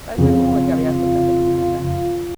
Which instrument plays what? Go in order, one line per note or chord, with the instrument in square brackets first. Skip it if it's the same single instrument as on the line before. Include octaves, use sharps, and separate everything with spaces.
[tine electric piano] F2 C#3 [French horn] F4